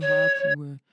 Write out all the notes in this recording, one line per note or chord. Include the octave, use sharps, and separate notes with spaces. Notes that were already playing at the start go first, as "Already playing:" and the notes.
C#5